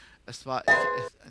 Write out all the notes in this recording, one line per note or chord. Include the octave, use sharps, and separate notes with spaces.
G#4 B4 C5 E5